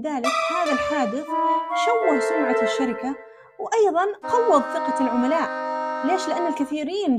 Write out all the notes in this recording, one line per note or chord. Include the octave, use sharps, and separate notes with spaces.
E5 D6 D#6
D5
D#4 E4 B5
F5 C#6
A4 A#4 C5 E5
C4 D#4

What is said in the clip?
ذلك هذا الحادث شوه سمعة الشركة وأيضا قوض ثقة العملاء. ليش؟ لأن الكثيرين